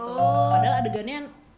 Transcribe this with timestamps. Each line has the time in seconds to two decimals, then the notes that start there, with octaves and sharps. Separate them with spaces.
0.18 A#2 F#3 F5
0.35 F5
0.51 F#5